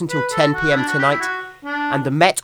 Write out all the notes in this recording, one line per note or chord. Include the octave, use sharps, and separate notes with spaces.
B4
A4
F#4
E4
D4
F#4
G4
E4
F#4
D4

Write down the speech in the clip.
until 10pm tonight, and the Met